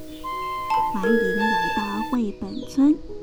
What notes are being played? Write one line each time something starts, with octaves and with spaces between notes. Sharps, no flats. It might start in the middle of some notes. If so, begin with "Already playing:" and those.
C6
A5 B5
A4 A#4 G#6
A5